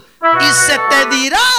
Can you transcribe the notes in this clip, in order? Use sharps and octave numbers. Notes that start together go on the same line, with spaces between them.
E4
B2 F#4
F#4
B2
F#4 A4
A3 C#5
G4 B4
B4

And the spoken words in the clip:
y se te dirá